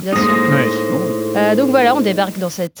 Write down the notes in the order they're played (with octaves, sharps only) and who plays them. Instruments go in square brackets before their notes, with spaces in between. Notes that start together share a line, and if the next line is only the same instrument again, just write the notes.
[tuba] A2 [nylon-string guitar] G#3 A#3 G#4 [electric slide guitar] D#4 C5 [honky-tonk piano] D#6 A#6